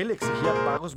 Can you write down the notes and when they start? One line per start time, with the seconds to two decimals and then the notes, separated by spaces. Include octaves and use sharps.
0.21 C2 A#2 G#3 A#4
0.44 G#4 C5
0.55 A#4